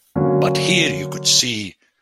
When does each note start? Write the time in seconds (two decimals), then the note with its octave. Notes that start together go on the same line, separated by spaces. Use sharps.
0.15 D3 F#3 A#3 C#4